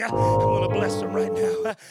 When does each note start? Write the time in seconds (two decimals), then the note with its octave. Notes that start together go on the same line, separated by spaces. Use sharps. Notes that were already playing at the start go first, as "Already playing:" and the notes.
0.09 G#1 A#2 A#5
0.70 G2 C#4 A4 G#5